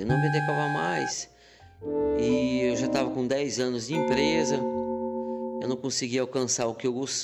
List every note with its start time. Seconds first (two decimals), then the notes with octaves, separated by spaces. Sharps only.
0.09 D3 G5 G#5
1.83 E2 D4 A4
2.29 B3 D5
2.72 C4 D#4
3.93 A#3 F#4 C5 A5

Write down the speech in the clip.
Eu não me adequava mais. E eu já estava com 10 anos de empresa, eu não conseguia alcançar o que eu,